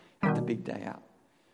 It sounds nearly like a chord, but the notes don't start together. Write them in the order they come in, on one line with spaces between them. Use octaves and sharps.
G3 D#3 B2